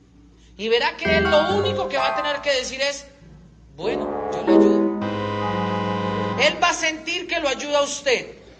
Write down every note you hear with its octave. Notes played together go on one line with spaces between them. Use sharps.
E2 F#3 G#3 G4 G6 C7
F#5 G5 C#6 F6
G2 G3
C5
E5 G5 A5 C6 C#6 D#6
D2 G#2
G#3 B3 E4 G4 C#5
G#2 C4 B4
F#3 G#5 D#6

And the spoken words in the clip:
Y verá que él lo único que va a tener que decir es, bueno, yo le ayudo. Él va a sentir que lo ayuda a usted,